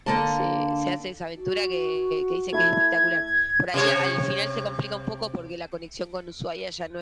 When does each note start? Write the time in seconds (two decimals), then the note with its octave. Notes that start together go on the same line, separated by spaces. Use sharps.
0.06 D3 A#3 A5
1.36 F#4
2.53 A3 E4 G#6
3.74 C3 C#5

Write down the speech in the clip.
se, se hace esa aventura que, que dicen que es espectacular. Por ahí al final se complica un poco porque la conexión con Ushuaia ya no